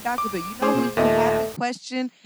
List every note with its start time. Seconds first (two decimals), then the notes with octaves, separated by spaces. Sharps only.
0.18 D6
0.62 G#4 C5 D6
0.97 D#2 A#2 A3 D#5